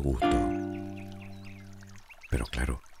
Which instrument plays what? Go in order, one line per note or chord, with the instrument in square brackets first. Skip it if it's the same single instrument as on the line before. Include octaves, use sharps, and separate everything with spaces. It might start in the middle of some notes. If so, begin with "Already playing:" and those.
[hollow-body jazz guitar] G2 D3 D4 F4 F5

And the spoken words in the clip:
gusto. Pero claro,